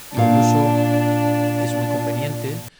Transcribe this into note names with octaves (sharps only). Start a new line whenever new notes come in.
A#2 D4 F5